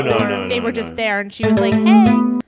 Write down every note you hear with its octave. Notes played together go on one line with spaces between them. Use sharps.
A3
B3
A3
G3
A3
B3